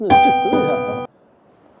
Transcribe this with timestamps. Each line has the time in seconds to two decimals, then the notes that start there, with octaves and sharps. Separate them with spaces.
0.10 B3 G5
0.53 B3